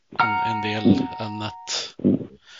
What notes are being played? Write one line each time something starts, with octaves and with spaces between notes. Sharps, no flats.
F#5 A#5 F6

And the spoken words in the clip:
en, en del annat. Mm.